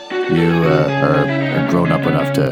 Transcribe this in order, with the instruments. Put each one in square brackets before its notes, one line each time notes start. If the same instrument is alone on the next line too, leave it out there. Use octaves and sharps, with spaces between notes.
[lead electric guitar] F#4
F#4
A4
G#4
[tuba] C#3 [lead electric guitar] F#4
[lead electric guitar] G#4
G#4
E4
D#4
B3
C#4
[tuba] C#3 [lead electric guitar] A3
[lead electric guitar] G#3
B3
C#4